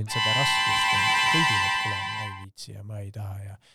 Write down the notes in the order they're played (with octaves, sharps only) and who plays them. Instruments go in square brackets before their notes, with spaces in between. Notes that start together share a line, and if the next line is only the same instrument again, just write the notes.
[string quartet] G5 A5 B5 C6